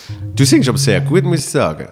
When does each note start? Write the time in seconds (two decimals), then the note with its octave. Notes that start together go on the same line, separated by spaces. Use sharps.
0.09 G#2
0.21 G#2
0.33 A2
0.46 C3
0.57 C#3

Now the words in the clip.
Du singst aber sehr gut, muss ich sagen.